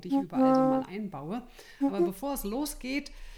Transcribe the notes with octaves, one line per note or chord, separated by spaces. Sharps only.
C#4
C4
C#4
F4